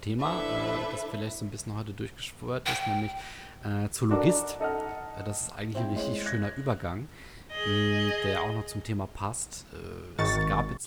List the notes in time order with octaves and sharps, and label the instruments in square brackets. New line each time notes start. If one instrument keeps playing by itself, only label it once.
[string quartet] D4 E4 A4 B4 C5 E5
[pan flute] G5
[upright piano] D4 D#4 F#4 A4 A#4 D5
D#4 A4 D#5 F#5 F6
C4 E4 G5
G#3 C5 C#5 F#7
F#6 G#6 A#6
[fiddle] G#4 D#5
[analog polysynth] G#1 D#3 C#6 A6